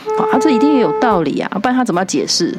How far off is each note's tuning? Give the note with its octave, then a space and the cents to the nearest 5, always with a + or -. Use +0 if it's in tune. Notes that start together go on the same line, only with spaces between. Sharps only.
A4 -25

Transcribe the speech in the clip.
好，这一定也有道理啊，不然他怎么解释？